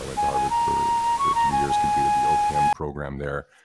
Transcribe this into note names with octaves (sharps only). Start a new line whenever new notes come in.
G#5
G#5
A#5
C#6
A#5
G#5
G#5
G#5